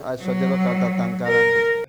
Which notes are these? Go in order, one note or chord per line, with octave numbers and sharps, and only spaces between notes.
F#3
A#4